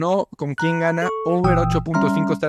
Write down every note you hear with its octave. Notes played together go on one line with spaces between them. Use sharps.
A#5 F#6
A4 C#6
G1 A#2 E3 G5 D#6 E6
G3 C#4 E5 A#5 C6 F6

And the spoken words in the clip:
no, con quién gana. Over 8.5 está